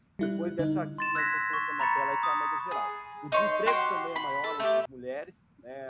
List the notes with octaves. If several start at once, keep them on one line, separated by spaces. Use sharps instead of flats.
G3 E4 F#6
D3 D#4
C6 A6 E7
E6 F#6 G#6 A#6 B6
C#6
A#5 B5 A6 C#7
D#6
G#4
D#4 C#5 C6
F#4 G4 C6 C#6
B5
A4
A3 G4